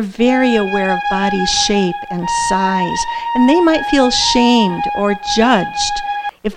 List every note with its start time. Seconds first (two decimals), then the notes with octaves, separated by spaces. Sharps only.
0.22 G#5
2.23 A#5
3.22 A#5
3.72 G#5
4.22 A#5
4.72 G#5
5.22 G#5
5.73 G#5